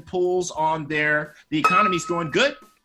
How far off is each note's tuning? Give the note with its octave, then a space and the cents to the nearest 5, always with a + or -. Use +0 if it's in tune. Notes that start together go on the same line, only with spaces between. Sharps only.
D#6 +45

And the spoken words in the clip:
pulls on their, the economy's going good,